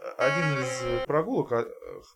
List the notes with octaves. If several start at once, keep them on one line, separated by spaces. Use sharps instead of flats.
C#4
C#4
C#4
C4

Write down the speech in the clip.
один из прогулок, а,